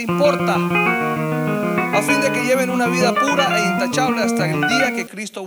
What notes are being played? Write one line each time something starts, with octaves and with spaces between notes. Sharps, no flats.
F3
F3
F3
F3
F3 G#4
A#3 F#4
D#3
D#3
B3
G#3
F3
B3 F#4
D3 G#4
G#3 B4
D3
B3
F#3
B3
F3
G#3
G#3 D5
B4
F3
D5
F3 F5
F#3
B3
D3
A#3
A#3
D#3
D3
F#5
D3 F5
F#5
A#3